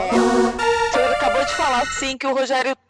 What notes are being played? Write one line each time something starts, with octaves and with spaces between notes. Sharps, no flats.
A#3 B3 F#4
A#4 A5 A#5 F6
D5 F5
E6 F#6 A#6 C7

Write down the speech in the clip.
manda lá, Paninha. O senhor acabou de falar, sim, que o Rogério